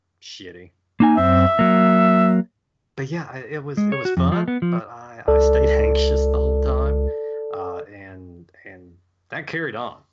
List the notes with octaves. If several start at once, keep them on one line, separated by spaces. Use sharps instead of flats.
A#3 D#4 G#5
F#2 C4 E5
F#3 A#3
G#3
C#5
F#4
F2
F3
B3
F3
C#2 A4 D5